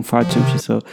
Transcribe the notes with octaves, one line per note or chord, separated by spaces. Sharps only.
F3
C3 D#3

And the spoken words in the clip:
facem și să...